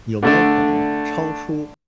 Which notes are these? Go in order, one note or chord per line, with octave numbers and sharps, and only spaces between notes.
D3 A3 D4